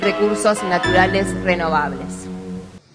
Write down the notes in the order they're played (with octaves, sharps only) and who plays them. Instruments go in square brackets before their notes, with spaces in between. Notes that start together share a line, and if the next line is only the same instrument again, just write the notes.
[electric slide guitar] D#4 G#4 [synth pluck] E5
[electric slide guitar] C5 F#5
[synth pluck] A1 E4 A6 [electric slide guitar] F#2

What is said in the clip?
Recursos Naturales Renovables.